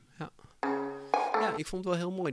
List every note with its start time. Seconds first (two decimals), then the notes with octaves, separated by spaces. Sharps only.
0.63 C#3
1.14 G#5
1.34 A3